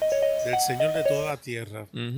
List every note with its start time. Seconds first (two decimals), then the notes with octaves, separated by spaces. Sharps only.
0.02 D#5
0.12 C#5
0.22 D#5
0.53 F#5
0.80 D#5
0.95 D#5
1.06 C#5